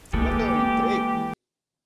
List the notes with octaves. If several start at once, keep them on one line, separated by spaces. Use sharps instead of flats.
E3 G#3 A#3 G4 A4